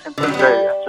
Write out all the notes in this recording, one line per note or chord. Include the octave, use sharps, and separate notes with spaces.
D3
F#3
G3
B3
G3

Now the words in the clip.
sempre ens, ens